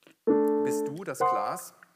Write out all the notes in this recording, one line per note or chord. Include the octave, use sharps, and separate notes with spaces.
A3 D4
C5 F#5 C6 D#6